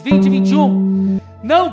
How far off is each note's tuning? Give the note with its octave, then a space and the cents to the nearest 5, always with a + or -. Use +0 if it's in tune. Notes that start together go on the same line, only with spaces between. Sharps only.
G3 -35